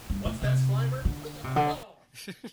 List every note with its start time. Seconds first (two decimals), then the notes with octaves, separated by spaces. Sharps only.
0.10 G2
0.25 A2
0.42 C3
1.05 D3
1.44 C3
1.56 D3